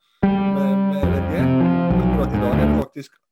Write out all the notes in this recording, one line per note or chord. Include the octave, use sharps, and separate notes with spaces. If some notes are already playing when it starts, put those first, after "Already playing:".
G3
F2
C3
F3
B1
G#2
D2